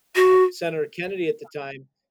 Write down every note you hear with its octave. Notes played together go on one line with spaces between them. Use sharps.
F#4